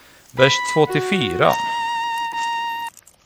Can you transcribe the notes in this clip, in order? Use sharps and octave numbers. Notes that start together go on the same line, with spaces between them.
B5
F#4
A#5
A#5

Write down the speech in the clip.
Vers 2 4.